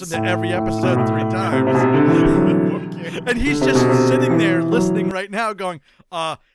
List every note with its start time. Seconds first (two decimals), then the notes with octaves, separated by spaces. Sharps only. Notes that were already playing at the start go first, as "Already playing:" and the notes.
0.14 A2
0.55 A2
0.83 B2
0.97 A2
1.52 C3
1.67 C3
1.75 B2
1.80 C3
1.94 D3
2.08 E3
2.22 G3
2.36 F#3
3.46 D3
3.61 C3
3.75 B2
3.89 C3
4.30 E3
4.72 F#3